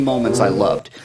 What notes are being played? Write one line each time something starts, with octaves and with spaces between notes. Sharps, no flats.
D5
A#2 G4
B2
C#3 A#4
A#3
B4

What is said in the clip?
moments I loved.